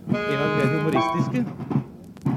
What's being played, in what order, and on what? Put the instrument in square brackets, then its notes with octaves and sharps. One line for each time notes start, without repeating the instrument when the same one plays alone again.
[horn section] G#3
[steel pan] E4 G5 C#6